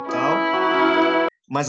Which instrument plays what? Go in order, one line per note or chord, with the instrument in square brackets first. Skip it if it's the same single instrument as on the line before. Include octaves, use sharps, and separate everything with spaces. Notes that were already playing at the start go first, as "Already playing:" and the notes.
Already playing: [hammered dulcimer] C#4 B4
[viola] E4 [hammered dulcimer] G#4
[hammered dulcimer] C#4
F#3
C#4
B4